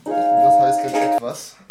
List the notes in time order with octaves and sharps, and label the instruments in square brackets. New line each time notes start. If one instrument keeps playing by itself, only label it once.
[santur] D#4 G#4 C#5 F5
D#4 G#4 C#5 F5